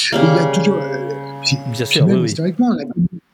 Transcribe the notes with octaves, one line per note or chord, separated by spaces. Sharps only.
C#3 G3 A#3